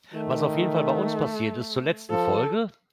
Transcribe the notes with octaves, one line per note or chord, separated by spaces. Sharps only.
D#3 A3
F3 A4